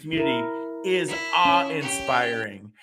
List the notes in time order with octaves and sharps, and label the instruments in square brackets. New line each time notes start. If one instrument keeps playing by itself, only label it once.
[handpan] E4 A#4
[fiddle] E4
[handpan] C#4
[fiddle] G4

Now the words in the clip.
community is awe-inspiring